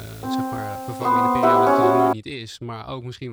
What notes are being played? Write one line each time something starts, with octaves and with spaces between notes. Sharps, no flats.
C4
B3 C5
E4 G4 E5 F#5
C#4
F#4